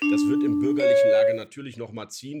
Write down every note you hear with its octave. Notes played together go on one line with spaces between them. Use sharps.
D4
C#5